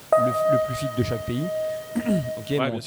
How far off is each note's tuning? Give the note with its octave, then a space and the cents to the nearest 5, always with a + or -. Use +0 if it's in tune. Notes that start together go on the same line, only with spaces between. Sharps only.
D#5 +15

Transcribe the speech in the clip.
le, plus fit de chaque pays. ok,